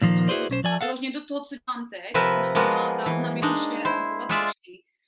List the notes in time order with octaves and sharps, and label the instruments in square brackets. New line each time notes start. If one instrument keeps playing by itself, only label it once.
[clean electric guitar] A#2 D#3 F3 A#3
E4 F#4 G#4 B4 C5 D5
B1 C#4 C5
F3 D5 G#5
A4 F5 F#5
[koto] C3 F3 A#4 B4 E5
F3 G#3 A#3 B3 F#4
E3
G#3 D4 D#4
E4 C5
G#3 F4 D5 E5